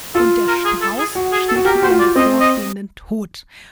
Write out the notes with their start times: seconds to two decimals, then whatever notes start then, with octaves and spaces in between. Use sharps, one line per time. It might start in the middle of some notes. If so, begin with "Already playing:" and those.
0.15 F4 A4
0.48 A#4
0.65 G#4
0.81 A4
0.99 G#4
1.15 F#4
1.32 G#4
1.48 A4
1.56 F#4
1.65 G4 A#4
1.82 F#4 C5
1.90 F4
1.99 D5
2.16 C4 D#5
2.40 D#5